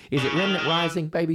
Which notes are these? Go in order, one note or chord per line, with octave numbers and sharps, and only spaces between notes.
C#3
C#3
D#3
D#3
E3